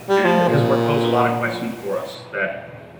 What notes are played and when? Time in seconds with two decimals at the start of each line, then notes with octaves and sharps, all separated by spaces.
0.09 G3
0.25 F3
0.48 A#2